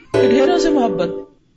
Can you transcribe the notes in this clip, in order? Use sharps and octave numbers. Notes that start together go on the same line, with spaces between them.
D4 E4 G4 B4 C#5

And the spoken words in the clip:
کے ڈھیروں سے محبت،